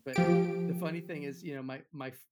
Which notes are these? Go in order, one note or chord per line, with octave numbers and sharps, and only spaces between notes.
F3 G4 D7